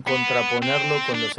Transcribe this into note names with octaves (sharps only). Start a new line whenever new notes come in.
B3
C4
D4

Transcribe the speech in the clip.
contraponerlo con los